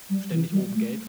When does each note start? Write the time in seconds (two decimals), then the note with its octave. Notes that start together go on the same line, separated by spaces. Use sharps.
0.10 G3
0.31 E3
0.52 G3
0.74 A3